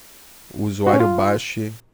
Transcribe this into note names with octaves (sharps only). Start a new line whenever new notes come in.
F#4
C#4
F4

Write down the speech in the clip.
o usuário baixe